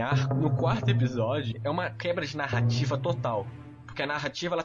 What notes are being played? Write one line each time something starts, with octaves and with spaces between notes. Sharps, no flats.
C3
C3
A#2
B2
B2
A#2
A2
A#2
B2
C3
A#2